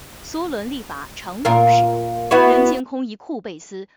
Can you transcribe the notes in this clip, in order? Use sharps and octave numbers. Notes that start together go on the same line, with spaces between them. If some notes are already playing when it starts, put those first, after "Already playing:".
A#2 F4 A#4
B3 E4 F#4